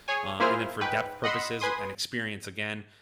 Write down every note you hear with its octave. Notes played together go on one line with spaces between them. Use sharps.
G#4 C#5 G#5
A#3 E4 F4 G#4 C5 F6
G#2 B4 G5
D#5 F#5 B5 C6 E6
B4 G#5 C6 D#6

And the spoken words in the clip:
Uh, and then for depth purposes and experience, again,